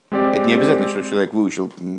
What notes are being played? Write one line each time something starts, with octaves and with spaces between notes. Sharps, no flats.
G#3 C4 G4 D5
G#3 C4 G4 D5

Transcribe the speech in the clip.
это не обязательно, что человек выучил